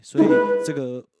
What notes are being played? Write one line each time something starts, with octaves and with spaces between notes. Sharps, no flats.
E4
G#3
B4